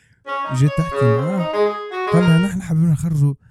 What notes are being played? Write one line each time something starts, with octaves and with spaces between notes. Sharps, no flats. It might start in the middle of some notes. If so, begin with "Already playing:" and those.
C#4
D#4
C#5
C#3
C4
D#4
G#3
G#4
F#4
G#3
A#4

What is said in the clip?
جيت تحكي معاه قال لها نحن حابين نخرجوا